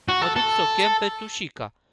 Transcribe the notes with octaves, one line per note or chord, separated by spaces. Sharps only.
F#4
A4
A4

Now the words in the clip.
Mă duc să o chem pe Tușica.